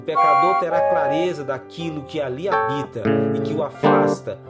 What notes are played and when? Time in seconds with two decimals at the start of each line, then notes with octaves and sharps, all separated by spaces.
0.15 F5 G5 C#6 F6
0.70 C#5 D#5 G#5
2.52 A4 C#5 G5
3.05 A2 C#3
3.83 D3 G3 A#3 D4 G4 C5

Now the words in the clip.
pecador terá clareza daquilo que ali habita e que o afasta